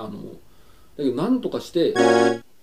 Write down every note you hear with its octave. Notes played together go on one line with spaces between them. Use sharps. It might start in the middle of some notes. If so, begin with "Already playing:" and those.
A#2 C#4 F#4 G#6